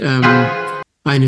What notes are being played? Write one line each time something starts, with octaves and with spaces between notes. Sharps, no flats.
F4 G#4 B4 C5 F#5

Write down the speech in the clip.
ähm, eine